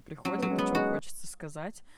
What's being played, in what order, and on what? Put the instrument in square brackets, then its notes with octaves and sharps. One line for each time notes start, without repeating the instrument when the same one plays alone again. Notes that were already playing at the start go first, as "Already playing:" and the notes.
[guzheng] F#3 [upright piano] C#4
[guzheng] F#3 [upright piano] B3
[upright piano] G#3 C#4
[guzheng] B3
[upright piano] D#4 G#4 [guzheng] F#4